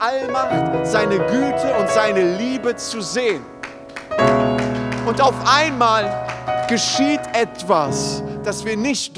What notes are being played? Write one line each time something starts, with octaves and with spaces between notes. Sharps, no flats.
B4
C#5
D#5
E5
D#2 C#3 E3 A#3 D#5 F#5
B4 D#5
A#4 C#5
B4 D#5
F#5
E5
D#5
C#5 E5
C#5 E5
D#5
C#2 B2 G#3 C#5 E5
D#5 F#5
D#5 F#5
D#5 F#5
D#2 C#3 G#3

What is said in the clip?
Allmacht, seine Güte und seine Liebe zu sehen. Und auf einmal geschieht etwas dass wir nicht